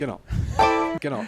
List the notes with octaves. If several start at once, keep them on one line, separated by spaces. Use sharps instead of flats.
E4 A4 C5 D5 G5 D6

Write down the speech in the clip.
Genau. genau.